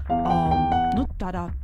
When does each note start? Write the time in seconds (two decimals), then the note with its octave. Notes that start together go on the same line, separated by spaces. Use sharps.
0.09 E2 F5
0.25 F#5
0.30 G5
0.51 E2 G5
0.72 F#5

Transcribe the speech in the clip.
um, nu, tādā